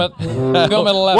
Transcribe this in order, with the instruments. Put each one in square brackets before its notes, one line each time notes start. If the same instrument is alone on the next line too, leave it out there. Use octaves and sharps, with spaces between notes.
[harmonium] E3
A#2
C3